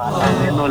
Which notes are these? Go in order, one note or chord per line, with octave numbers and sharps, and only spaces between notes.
F#3 G3 A3